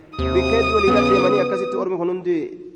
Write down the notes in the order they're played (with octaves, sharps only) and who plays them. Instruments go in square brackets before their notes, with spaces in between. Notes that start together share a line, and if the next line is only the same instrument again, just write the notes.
[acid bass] D#2 [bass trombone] C3 [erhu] D#6
[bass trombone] C#3 [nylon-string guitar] B3